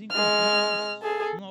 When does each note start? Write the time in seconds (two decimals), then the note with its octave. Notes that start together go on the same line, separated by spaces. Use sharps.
0.11 G#3 F6
1.02 G#4 A4